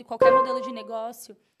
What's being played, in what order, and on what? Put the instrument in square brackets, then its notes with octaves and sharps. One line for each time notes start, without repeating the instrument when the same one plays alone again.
[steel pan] C5